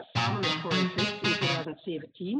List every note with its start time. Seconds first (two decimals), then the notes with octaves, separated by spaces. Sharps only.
0.16 A#2
0.43 D#3
0.71 F#3
0.99 G#3
1.25 G#3
1.42 C#3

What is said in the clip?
samen met For Effect in 2017.